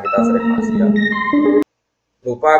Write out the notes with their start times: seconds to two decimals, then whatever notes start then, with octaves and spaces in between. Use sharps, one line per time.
0.05 E6
0.18 A#3
0.40 A#5
0.58 A3
0.75 G#3
0.96 A#6
1.12 C6
1.33 D4
1.45 G#4